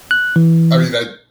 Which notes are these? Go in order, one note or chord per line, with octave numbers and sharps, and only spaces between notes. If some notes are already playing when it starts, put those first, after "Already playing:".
F#6
E3